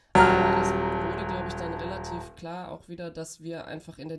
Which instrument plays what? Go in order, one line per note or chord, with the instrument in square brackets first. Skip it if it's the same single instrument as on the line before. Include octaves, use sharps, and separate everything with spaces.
[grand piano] D#1 G3 F6 [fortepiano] F#3 [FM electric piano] A5 A#5